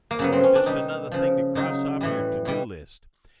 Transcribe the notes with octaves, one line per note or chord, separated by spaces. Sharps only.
A#3
C#3 F#3 B3
C4
C#4
D4
B2 G3 D#4
C#3 F3
C#3 F#3 D#4
A2 E3 G3
B2 G3